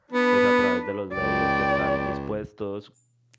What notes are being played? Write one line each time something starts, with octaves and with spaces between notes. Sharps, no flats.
B3 D4 B4
C#2 D5 G5